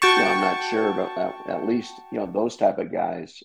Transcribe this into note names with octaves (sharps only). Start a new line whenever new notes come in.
F#4 G5 A5 C#6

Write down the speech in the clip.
you know, I'm not sure, but at, at, least, you know, those type of guys,